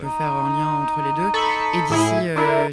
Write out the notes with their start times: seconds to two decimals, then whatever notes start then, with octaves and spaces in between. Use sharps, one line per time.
0.04 D#4
1.34 A4 B5 C#6
1.90 A2 E4 G#4
2.36 D4 E4 A#4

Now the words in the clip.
peuvent faire un lien entre les deux. Et d'ici, euh,